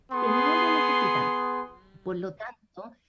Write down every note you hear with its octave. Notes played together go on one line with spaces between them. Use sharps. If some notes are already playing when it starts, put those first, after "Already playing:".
B3 G#4 C6